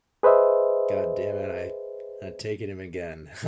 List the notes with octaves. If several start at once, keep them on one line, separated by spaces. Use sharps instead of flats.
G#4 B4 C5 D#5 E5